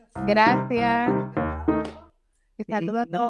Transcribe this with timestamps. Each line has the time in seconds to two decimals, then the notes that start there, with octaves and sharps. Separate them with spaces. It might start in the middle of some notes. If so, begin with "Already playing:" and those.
0.15 C2
0.46 C3 D#3 G3
0.77 C2
1.06 C3 D#3 G3
1.37 D#2
1.68 D#3 A3 D#4